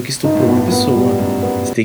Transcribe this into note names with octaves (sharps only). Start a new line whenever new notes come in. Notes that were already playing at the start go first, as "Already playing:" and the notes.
G2 D#4
A2
G2 B3
B3
G3
F#2 G3
B3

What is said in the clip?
que estuprou uma pessoa. Você tem